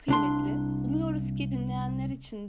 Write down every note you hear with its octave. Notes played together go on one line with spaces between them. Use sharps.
C2 D4 C6